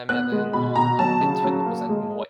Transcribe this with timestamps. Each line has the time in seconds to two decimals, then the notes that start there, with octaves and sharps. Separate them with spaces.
0.09 B3 F#6
0.32 G#3
0.53 B2 B5
0.76 B2 A#5
0.99 F#3 A5
1.21 C#3
1.44 F#3
1.66 A#3
1.89 G#3